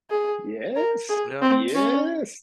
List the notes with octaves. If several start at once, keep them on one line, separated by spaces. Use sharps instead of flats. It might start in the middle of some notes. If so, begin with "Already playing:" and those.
G#4
A#4
G#4
C4
C#4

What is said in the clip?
Yes, yes.